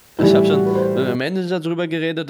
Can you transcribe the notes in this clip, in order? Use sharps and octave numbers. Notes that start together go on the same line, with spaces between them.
A2 E3 G3 E4
F#4
B4
C5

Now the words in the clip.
Ich habe schon mit meinem Manager drüber geredet.